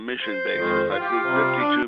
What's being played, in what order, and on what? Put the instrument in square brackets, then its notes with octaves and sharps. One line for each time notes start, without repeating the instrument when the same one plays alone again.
[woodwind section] C5
F2 D#3 G#3
F4
G4
F4
C3 G3
D4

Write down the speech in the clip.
mission basis. I flew 52